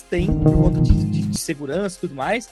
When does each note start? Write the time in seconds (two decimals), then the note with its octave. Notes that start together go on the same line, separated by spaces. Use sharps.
0.18 G2 D#3
0.28 G#2 D#3
0.37 D3
0.42 B2
0.46 D#3
0.54 B2 F3
0.65 C3
0.78 B2
0.89 G#2